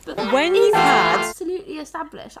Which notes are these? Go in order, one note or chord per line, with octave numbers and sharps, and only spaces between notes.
G3
E3 A3 A#3 F4 G4 F#5 G5 A5